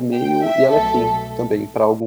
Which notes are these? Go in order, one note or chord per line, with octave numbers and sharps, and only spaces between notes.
G5
E5
C2 B2 F#3 A3 A4